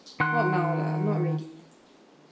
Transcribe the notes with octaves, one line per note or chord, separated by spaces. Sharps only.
D#3 F#5 C6 F#6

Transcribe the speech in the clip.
not now lah, I'm not ready.